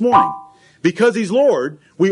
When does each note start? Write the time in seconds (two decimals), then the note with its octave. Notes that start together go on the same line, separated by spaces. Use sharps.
0.12 G5 B5 C6 D6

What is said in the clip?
morning. Because he's Lord, we